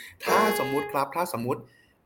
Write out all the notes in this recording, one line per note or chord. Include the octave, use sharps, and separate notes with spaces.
A#2 F#3 A3 C4 E4 G#4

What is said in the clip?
ถ้าสมมุติครับถ้าสมมุติ